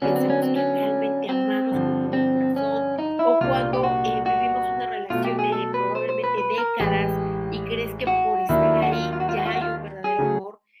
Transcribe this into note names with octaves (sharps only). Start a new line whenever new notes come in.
D3 F#3 B3 C#4 D4
C4
C#4
C4
C#4
C4
G2 D3 F3
C4
C#4
D#4
E4
C2 A#2 G3 A#3 D4 F4
G4
F#4
F#4
B2 F#3 A3 F4
G4
G#4
A4
B4
C5
C5
B4
B4
A#4
A1 A2 E3 G#3 G4
F#4
D#2 D#3 F#3 A#3 D4 E4
F#4
F4
F4
F#4
F4
F#4
F4
F#4
F4
G#4
C#3 F#3 A3